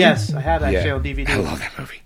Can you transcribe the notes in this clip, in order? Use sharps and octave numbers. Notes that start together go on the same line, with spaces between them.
F3
G#2
D3
C#2
C#2
F#2
D2
F#1